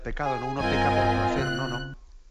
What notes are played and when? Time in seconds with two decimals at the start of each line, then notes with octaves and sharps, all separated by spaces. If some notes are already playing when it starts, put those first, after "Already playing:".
0.22 G#4 G#5
0.59 G2 C4 F4 A#4 D#5 G#5
1.38 C#3 F#6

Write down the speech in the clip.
pecado, no uno peca por placer, no, no.